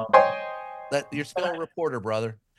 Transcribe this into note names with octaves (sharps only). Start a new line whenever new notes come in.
C5 C#5 D#5 G5 G#5 C6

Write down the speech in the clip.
Um, that you're still a reporter, brother.